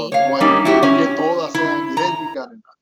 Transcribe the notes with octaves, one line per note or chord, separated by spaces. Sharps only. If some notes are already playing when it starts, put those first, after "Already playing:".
C#5 F5
G3 A#3 C#4 D#4
E4 F#4 G4
C#4
E4
A#5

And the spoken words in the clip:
no esperamos que todas sean idénticas.